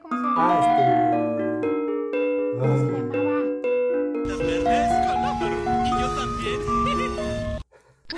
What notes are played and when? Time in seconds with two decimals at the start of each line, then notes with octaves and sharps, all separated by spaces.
0.11 B3 D#6
0.24 D6
0.36 D#4 G#4 B5
0.49 F5
0.62 A#3 F5
0.70 F#5
0.78 F5
0.87 D#4 F#4
1.12 A#3 D5
1.37 D#4 F#4
1.62 D4 A#4
1.88 G#4
2.13 D4 B4
2.39 G#4
2.64 D4 A#4
2.89 F#4
3.14 D4 B4
3.39 F#4
3.64 B3 B4
3.90 D4 F4
4.15 B3 A#4
4.40 D4 F4 B4
4.66 A#3 F5
4.90 F4 G#4 F#5
5.16 A#3 G#5
5.41 F4 G#4
5.66 A#3 F#5
5.91 F4 G#4 D#6
6.17 A#3 D#6
6.42 F4 G#4
6.68 A#3 D6
6.93 F4 G#4
7.17 A#3 D#5